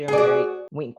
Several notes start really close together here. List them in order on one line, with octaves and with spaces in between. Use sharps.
G#4 D5 F#4